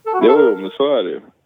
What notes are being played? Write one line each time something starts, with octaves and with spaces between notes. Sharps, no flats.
A4
F#4
E4
A4
A#4